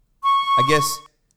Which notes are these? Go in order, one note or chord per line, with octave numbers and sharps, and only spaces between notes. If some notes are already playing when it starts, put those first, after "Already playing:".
C#6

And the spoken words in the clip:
I guess